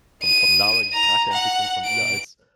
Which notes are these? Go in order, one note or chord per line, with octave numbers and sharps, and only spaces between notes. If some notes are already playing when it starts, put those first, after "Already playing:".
D#7
A#5
F#5
D7